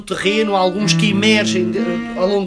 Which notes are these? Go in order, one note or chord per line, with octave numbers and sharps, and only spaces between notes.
D4
E3
A2
A#3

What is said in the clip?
terreno, alguns que emergem ao longo